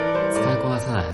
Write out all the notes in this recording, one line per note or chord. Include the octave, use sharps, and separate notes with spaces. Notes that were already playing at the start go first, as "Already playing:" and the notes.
Already playing: E3 A4 A#4 D5
G3 C5
A2 D5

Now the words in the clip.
使いこなせない。